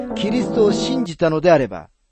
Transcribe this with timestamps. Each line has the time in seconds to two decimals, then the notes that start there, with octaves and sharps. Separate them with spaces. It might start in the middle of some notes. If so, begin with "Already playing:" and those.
Already playing: B3 C#4
0.10 A3 B3
0.28 E3 G#3 A#3
0.41 G3 A3
0.54 F#3 G#3
0.67 G#3 A#3